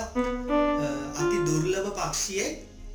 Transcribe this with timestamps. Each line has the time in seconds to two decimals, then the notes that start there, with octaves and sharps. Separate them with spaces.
0.16 B3
0.49 D4
1.19 F4